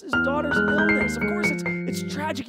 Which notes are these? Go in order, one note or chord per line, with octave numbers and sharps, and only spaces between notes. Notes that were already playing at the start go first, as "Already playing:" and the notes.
E2 F6
E2
F#6
G#3 F6
F#6
G#3 G6
C7
D#2 C7
G#3 C#7
F3 C#7
F3 C7
G2
G2